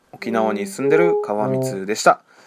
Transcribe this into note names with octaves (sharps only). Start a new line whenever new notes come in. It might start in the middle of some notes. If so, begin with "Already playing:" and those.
G3
G#4
C3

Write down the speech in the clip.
沖縄に住んでる川光でした。